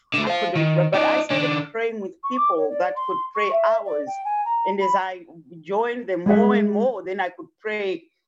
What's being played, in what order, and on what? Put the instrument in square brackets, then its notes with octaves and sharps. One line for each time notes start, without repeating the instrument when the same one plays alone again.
[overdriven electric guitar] D3 A3
C5 F5
D#3
D#4 D5
D#3 D4
[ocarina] C#6
D6
C#5
D5
C6
C#6
E5
D5
G5
G#5
A#5
B5
[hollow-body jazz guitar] G3 G#3 G#4 E5 F#5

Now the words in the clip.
I couldn't but I started praying with people that could pray hours. And as I joined them more and more, then I could pray